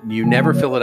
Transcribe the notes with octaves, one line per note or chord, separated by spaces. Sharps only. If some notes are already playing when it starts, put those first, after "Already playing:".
C#3 F3 A#3 G#5
C#5